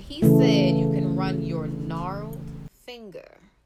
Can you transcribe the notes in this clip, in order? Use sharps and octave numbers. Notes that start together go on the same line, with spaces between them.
C#3 E3 A3